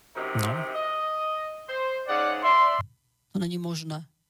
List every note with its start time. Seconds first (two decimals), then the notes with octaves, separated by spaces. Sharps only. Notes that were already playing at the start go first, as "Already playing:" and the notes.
0.15 F#2 C3 D#4
0.74 D#5
1.68 C5
2.08 G#2 C#3 D5 F#5
2.44 D5 E5 C6